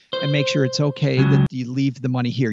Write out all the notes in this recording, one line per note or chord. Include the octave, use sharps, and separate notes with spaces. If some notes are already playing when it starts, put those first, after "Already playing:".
C5
C#2 C#3 F#3